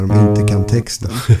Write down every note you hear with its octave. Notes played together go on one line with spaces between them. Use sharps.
G#2